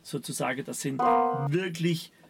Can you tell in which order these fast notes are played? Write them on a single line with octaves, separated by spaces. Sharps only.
B3 C5 A#3